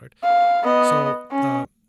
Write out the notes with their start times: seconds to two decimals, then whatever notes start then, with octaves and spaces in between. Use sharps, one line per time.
0.23 F5
0.63 B3 D#5
1.31 C#4